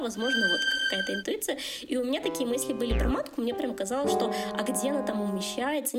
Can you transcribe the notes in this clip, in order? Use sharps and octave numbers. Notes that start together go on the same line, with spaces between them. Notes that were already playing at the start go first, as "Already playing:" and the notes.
G6
E3
C3
A#1
G4
G3 G#3 F#4 G#4 A4 F#5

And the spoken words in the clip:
Возможно, вот какая-то интуиция. И у меня такие мысли были про матку. Мне прям казалось, что а где она там умещается?